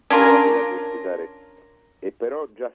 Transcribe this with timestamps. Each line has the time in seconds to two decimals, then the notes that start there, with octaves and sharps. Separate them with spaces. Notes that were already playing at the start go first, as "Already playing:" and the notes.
0.10 C#4 D4 F4 A#4